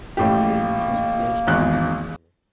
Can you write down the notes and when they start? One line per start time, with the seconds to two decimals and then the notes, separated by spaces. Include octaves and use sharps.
0.17 A1 A2 A#3 G4
1.47 G#1 E2 F#6